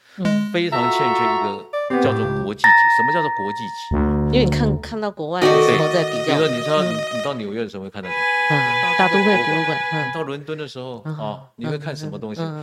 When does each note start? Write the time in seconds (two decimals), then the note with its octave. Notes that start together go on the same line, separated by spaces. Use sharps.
0.25 G#3
0.72 F4 F#4 A4 E5 A#5
1.73 D5
1.90 B3 C4 G4
2.04 A2
2.24 C#2
2.64 A#5 A6 A#6
3.91 D2
5.42 D#3 A3 F#4 D5 D#5
8.07 B4 G#5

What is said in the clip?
嗯，非常欠缺一个叫做国际级。什么叫做国际级啊？因为你看看到国外的时候在比较，比如说你知道你到纽约的时候会看到什么？啊，大都会博物馆。嗯，到伦敦的时候啊，你会看什么东西？